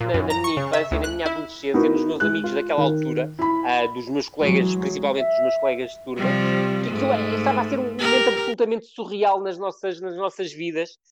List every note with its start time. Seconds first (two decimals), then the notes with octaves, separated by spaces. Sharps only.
0.01 A#2
0.14 F#2
0.30 A#5
0.44 C#6
0.57 C#3
0.73 E5
0.91 D2
1.04 F#6
1.26 E4
1.74 B3 D#4 E4 F#4 A#4
2.20 G#3 F#6
2.44 F4
2.78 D#3
3.39 E4 B5
4.41 E3 F#3 G#3
5.18 E5
6.17 C3 F3 G3
6.88 G#2 A3
7.99 G4 A#4